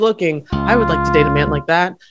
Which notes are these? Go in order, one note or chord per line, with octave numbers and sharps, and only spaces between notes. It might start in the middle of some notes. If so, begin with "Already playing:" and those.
C#2 F4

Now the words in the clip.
looking i would like to date a man like that